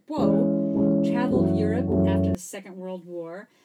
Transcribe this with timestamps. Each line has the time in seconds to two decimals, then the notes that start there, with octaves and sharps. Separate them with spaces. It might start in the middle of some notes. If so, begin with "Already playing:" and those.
0.17 E3 G#3 C#4
0.74 E3 G#3 C#4
1.30 F#2 E3 A3 C#4 F#4
1.88 F#2 E3 A3 C#4 F#4